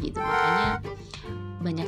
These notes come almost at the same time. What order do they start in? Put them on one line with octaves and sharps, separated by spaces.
A4 G5 C6 A#4 F#5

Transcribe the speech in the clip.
gitu. Makanya banyak